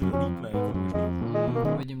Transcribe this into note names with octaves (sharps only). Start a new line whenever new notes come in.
F#2
F2 C#4
G#2 B3
F#2
F2 G#3
A#2
G#3
B2
A#3
D#3 G#3